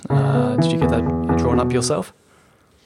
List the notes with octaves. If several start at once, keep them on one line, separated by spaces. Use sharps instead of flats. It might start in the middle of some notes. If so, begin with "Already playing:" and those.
C#3
B3
E3
E2
E2
E2
B2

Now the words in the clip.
Uh, did you get that drawn up yourself?